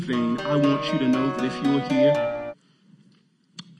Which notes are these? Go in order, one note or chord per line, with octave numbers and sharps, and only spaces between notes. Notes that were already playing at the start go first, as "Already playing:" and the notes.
D#3
G3
D#3
D#4
F#3
B3
B3
D4
A#2